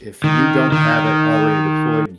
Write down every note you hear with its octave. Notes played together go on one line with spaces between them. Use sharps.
D#3
D#3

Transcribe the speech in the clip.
If you don't have it already deployed,